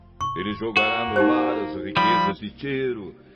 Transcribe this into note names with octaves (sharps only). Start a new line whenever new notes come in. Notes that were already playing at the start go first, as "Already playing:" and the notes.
C#6
A#3 F#4
D#4 G4 C5
F3 G3 B5